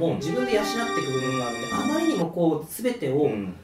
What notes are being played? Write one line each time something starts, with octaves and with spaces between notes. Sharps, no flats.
G4 G#4
C4 D4 G4 D6 A#6
A3 C#4 D4